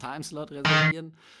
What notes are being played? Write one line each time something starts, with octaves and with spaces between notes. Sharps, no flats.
D#3